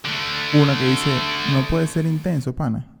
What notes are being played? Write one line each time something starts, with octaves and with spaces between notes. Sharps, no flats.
D3 A3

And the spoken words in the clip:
una que dice, no puede ser intenso, pana.